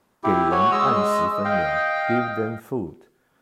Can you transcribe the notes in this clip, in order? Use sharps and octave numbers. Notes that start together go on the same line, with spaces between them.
E4 G4
F#4 C#5 G#5
G#3 D#5 E6
D#5 F5 G5